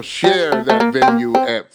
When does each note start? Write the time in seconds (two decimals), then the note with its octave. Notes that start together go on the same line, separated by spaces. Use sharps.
0.24 G3
0.52 A3
0.70 A3
0.80 A#3
1.02 C4
1.08 A#3
1.35 C4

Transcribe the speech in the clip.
share that venue at